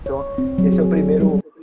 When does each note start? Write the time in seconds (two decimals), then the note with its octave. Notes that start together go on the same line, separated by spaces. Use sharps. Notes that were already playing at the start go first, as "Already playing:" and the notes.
0.06 C#5
0.38 C4
0.58 F#3
0.72 G#4
0.97 A4
1.20 G3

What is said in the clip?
Então, esse é o primeiro